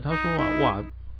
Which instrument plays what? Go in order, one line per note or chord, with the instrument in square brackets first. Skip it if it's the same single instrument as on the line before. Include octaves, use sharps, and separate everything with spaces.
[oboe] D#4
[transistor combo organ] D#4 [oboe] E4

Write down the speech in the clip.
他说啊，哇，